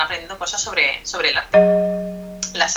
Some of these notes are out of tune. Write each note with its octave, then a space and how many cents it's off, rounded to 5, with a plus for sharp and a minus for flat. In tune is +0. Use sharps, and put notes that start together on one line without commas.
F#3 +0 G#4 -20 D#5 +0